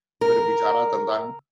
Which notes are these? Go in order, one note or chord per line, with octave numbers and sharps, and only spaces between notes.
A#4